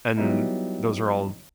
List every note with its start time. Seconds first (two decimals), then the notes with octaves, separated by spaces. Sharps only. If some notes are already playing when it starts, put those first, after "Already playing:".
0.17 F#3 G3 B3 D#4 E4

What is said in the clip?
And those are all